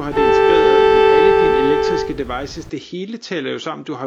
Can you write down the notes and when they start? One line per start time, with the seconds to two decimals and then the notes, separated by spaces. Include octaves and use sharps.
0.14 G4 A4